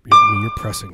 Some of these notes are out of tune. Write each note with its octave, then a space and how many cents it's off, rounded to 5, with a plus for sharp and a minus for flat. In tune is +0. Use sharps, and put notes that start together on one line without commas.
D6 +25